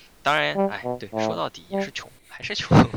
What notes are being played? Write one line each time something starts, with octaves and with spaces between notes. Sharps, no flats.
G3
B2
A2
G3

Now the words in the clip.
当然，哎，对，说到底也是穷，还是穷。